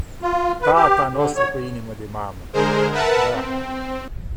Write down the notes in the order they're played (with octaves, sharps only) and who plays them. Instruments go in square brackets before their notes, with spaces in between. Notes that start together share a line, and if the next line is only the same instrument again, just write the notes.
[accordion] F4
B4
G4
D3
C#5
[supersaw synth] D3 G#3 G#4 A#4 C5
A#4 B4 E5 F#5 A5
C4